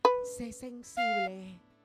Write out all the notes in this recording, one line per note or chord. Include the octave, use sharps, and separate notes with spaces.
B4
F5